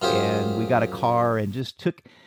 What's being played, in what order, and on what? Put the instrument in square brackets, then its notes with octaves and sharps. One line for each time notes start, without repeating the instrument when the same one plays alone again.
[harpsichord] F#2 F4 G4 G#4 C5